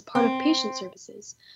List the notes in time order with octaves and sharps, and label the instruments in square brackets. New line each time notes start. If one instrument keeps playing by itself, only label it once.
[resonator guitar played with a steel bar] C4